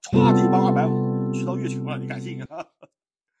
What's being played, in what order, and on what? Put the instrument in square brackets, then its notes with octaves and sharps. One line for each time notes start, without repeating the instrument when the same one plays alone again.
[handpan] C3 G3 B3 C4 F4 A4